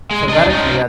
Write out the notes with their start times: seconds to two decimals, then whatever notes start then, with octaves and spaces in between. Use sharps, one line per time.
0.11 G#3
0.29 D4 D#5
0.50 C#4 D#4